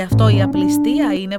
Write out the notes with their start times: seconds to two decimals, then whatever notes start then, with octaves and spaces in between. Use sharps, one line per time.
0.12 A2 C#4
0.33 C#4
0.54 D4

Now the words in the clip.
αυτό η απληστία είναι